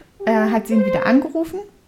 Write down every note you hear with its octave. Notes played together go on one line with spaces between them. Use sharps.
G4
C5